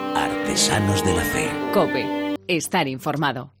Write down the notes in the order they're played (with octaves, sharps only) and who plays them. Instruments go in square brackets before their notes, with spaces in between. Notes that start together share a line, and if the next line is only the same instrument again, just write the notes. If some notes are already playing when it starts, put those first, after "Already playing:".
Already playing: [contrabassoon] G2 [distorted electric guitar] C4
[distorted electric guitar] A#3
G#3
[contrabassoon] F3
[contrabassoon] D#3 [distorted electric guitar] G#3
[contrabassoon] F3
D#3
D#3
[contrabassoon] D3 [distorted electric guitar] A#3
[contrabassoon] D#3 [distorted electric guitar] C4
[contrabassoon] D3 [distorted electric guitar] D4
[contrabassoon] C3
A#2
C3
G2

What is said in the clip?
Artesanos de la Fe. Cope. Estar informado.